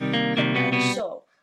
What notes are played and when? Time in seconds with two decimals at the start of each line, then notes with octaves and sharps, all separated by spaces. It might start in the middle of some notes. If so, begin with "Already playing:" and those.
Already playing: C3 D#3 G3
0.14 A#3
0.37 C3 D#3 G3 A#3
0.55 B2 B3
0.72 B2 B3